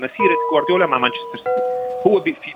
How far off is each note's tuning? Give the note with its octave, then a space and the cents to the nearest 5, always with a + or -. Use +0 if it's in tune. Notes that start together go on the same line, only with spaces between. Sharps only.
A#4 +0 B5 +0
B4 +30 F#5 +5